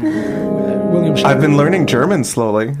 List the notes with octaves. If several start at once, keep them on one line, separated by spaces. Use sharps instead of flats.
C2 G2 G#3